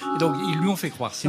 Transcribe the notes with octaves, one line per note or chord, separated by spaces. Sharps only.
C#4 D4 F#4 G#5 D#6 E6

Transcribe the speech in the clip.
Et donc, ils lui ont fait croire ça.